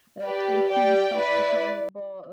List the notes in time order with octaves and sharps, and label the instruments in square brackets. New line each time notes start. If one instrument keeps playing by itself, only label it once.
[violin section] G4 B4 D5
G4 D5 G5
E4 B4 D5